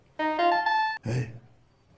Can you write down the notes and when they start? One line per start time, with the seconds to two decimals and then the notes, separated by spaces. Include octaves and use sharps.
0.19 D#4
0.39 F4
0.51 A5
0.66 A5